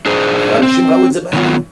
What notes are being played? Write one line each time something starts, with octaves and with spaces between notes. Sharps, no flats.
D4 G#4 C5
C4
D3 D#3 F#3 B3 F4